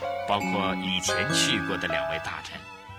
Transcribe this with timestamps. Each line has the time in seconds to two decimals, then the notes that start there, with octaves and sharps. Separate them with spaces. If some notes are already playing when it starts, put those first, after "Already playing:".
0.02 C5 C#5 F5
0.40 F#3 C#4 G#5 C#7 E7
1.08 G4 C5 D#5 D#6 F#6 G#6
1.30 E3 C#4 D6 G6
1.90 E5 G#5